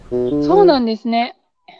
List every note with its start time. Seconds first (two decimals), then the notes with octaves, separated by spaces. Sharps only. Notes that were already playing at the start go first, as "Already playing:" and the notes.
0.12 B2
0.31 D3
0.51 F3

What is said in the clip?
そうなんですね。